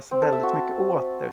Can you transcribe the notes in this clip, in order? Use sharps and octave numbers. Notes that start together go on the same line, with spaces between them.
C4
A4
E5
F#4
A4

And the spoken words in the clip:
så väldigt mycket åt det